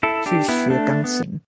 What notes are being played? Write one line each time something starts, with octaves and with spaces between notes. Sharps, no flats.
E4 A4
D4 G4
B3 E4
A3 D4
B3